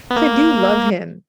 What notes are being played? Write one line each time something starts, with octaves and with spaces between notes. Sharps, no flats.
B3
A#3